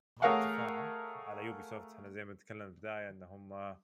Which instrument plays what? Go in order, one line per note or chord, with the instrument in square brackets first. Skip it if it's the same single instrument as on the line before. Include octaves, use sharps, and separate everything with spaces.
[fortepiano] A3 G#4 A#4 C#5 F5 F#5